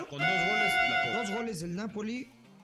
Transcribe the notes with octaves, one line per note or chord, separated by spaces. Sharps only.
F5 F#5